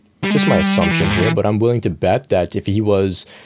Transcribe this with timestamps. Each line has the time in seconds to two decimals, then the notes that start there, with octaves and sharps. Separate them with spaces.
0.24 G3
0.31 G#3
0.37 G3
0.81 G3
0.91 E3
1.01 G2
1.10 G#2
1.20 E3